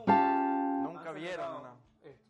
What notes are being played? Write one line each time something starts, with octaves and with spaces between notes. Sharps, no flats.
C#4 F4 G4 F5 A5